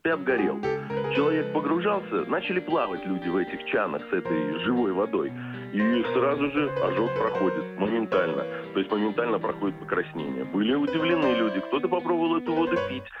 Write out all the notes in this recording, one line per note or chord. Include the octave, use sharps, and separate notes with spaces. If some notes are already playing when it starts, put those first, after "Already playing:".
F#3
G4
G#3 F#4 G#4
C#3 G4 A4
C#3 A#4
B4
G#4 A#4
F3 A4 B4
G#3
F3
A#3
A#3
D4
G4
D4
G4
A#3
D4
A#3
F3 A#4 C5
F3
A#3
C#4
B2
G3
A#3 C5
B4
B2 A#4 C5
C#4
C#3 B4
C5
B4
C#3 C5
B4
F#3 C5
A4 B4
B4
F#3 A#4 C5
F#3
F#3
E3 B4 C#5
A#3
G3
D4
E3
G3
D#3
D#3
C4
D#3
C4
B4
C4 C5
C#5
F#3 C5 D5
E4
B3
B3
B3
B3 A#4
B4
C5
G2 B4 C#5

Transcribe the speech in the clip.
ты обгорел. Человек погружался, начали плавать люди в этих чанах с этой живой водой. И сразу же ожог проходит моментально. То есть моментально проходит покраснение. Были удивлены люди. Кто-то попробовал эту воду пить